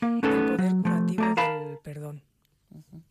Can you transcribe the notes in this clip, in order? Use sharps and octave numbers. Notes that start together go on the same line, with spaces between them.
A#3
A3 B3 C#4 D#4 A4
F#3
F3 A3
A3 D5 A#5
A#4 F5 A5 B5